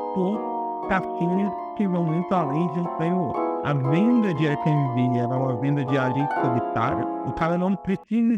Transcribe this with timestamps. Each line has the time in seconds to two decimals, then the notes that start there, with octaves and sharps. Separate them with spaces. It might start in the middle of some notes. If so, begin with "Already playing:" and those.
Already playing: G#3 B3 D#4 C6
0.32 F#3 A#3 D#4
0.83 F#3 A#3 D#4 C#6
1.33 A3 D4 F4 A#5
1.46 B5
1.58 C6
1.83 A3 D4 F4
1.96 B5
2.08 C#6
2.22 C6
2.34 F#3 A3 C4 F4 B5
2.84 F#3 A3 C4 F4
3.34 G#3 B3 E4 C#6
3.84 G#3 B3 E4 C6
4.10 C6
4.35 A#3 D4 F4 C6
4.49 A#5
4.60 B5
4.76 C6
4.85 A#3 D4 F4 B5
5.36 G#3 B3 D4
5.86 G#3 B3 D4
6.03 A5
6.20 G5
6.31 F#5
6.36 F3 G#3 C#4 E4 F5
6.86 F3 G#3 C#4 E4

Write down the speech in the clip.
por caixinhas que vão muito além de um framework. A venda de FMV era uma venda de agente solitário. O cara não precisa